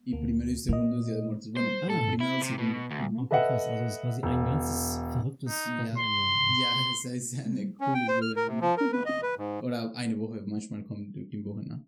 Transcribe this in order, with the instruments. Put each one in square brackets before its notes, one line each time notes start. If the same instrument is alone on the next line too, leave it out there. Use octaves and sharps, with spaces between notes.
[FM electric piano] D2 A#3
[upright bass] A#2 [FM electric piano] A#3 D#5
[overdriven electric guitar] C5
A4
E4
C3
B2
D2
[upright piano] A4 B4 D#5 E5 F#5
E1
[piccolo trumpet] D#4
C6
[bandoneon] C#4
G5
C5
F6
A#4
C3
F3
A#4
B4
D#5
B4
G#2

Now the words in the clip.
y primero y segundo es Día de Muertos. Bueno, Ah. del primero al segundo. Ajá. Okay, krass. Also es ist quasi ein ganzes verrücktes Ja. Wochenende. Ja, es ist ein cooles Wochenende. Wow. Oder eine Woche, manchmal kommt die Woche nach.